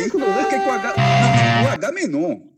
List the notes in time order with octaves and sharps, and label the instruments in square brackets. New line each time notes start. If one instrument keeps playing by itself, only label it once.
[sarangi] G4
[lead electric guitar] C2 [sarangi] F5
[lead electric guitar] A#2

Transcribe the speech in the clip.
isso que eu tô dizendo. Por que, que o H... Não, não, o Agamenon